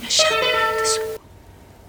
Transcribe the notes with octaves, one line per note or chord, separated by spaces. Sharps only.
D#5
A4
B4
A4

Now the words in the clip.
Jag känner inte så.